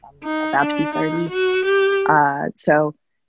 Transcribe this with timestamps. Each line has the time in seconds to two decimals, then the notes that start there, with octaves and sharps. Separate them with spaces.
0.24 D#4
0.59 D4
0.94 D#4
1.29 F#4
1.65 G4